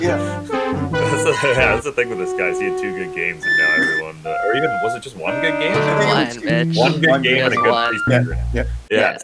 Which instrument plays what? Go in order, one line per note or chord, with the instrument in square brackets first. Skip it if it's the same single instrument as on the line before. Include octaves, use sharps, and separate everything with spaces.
[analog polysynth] G2 F3 D4
C4 G#4 A4
F#2 D3
A1 D#3 B4 F#6
B5 C6 F#6 A#6
A#1 E2 G4 A#4
[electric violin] F#4
A6
[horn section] F5
D4 D#4
[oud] D3 F#3 A3
[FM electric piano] E3
D6
F6
B2
A#1